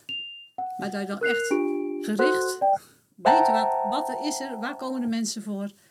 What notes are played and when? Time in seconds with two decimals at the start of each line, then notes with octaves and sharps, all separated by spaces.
0.09 F7
0.58 F#5
1.21 A#4 F#6 C7 F7
1.51 D4 F4 G4 D7
2.19 F#4 A4 C5 F#5 C6 F#6
2.61 D5 G5
3.25 C5 E5 F#5 G5 A5 A#5